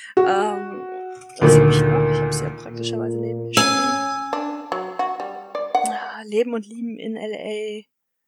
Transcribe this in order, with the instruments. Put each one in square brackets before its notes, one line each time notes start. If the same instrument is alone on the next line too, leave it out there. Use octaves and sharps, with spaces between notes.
[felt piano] F#4
D2 A#2 D#3
[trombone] A#2
[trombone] C#4 [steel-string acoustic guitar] G#5 [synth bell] E6
[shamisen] D4
F#3
F#4
G3
D5
F#5